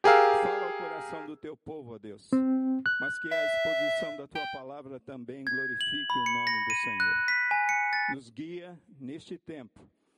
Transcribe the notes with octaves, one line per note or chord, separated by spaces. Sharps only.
G4 G#4 A#4 F5 E6
C4
F#6
E5
G5
G#6
F#7
B5
C#7
A#6
D#7
F#6
B6
G#5
C#7
A6